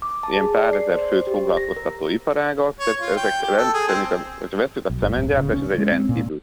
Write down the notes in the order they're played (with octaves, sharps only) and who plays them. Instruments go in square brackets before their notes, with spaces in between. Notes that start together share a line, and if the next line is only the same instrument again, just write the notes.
[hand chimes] D6
A5
G#4
D5
C7
C5
C5
G4
A#6
A#4
[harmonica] C#5
F4
G5
G4
A4
G#4
C4
[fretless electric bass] B1
G1
D1
C#3
C#4
G#3
C4
A#2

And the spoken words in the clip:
ilyen pár ezer főt foglalkoztató iparágak, tehát ezek, tehát, hogyha veszük a cementgyártás, ez egy rendkívül